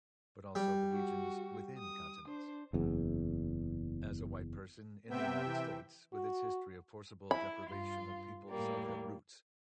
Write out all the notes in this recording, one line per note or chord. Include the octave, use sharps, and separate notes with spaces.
G3
F#4
D#6
D4 C5
F#1 E2
C3 B3 E5 G5
E3
F#4
E4 B5
G2 F4
A2 G3 A#3